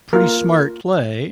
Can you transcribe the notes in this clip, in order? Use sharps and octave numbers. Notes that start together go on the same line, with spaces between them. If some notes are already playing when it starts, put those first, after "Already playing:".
A#3 F4 A#4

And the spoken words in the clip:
Pretty smart play.